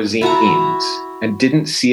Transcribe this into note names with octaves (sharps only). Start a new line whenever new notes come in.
E4 F#4 A5 A#5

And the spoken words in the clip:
zines and didn't see